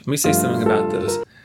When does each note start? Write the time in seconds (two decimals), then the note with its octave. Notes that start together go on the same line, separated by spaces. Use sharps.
0.24 G2 F3 A3 F4
0.66 A4
1.08 A#4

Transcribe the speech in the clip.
Let me say something about those.